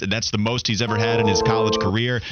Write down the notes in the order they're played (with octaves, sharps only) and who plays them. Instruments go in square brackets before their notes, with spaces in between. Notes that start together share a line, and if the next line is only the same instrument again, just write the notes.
[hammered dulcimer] A#3
A2
A5
C5
A4
D6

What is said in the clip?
and that's the most he's ever had in his college career.